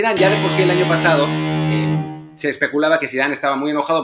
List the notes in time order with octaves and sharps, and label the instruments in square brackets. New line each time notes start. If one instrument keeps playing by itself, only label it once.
[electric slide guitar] D#3 D#4 G4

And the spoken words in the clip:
Ya de por sí el año pasado em, se especulaba que Zidane estaba muy enojado